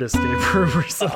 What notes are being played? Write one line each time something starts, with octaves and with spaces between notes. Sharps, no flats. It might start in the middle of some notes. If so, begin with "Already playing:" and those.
E2 B3 C#4 B4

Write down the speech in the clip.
escape room recently.